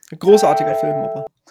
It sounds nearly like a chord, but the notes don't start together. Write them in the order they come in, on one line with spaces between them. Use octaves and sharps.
A#5 G5 A4 E5